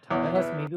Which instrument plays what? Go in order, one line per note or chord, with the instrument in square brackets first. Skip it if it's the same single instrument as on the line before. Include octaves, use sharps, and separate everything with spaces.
[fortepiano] E2 [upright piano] C#5 F#5
[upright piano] B4 E5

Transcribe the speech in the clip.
time. Unless maybe